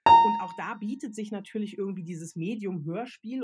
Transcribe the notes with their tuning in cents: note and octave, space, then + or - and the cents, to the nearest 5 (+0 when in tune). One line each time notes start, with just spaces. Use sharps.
A#5 -20